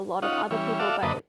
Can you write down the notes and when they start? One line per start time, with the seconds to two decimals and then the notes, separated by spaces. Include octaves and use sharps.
0.22 C#4 D#4 F4 F#5
0.51 E3 G3 C#4
0.79 F#4 A4 D5 E5 F5
1.03 F#2 D3 A#3 B4 D#5 A5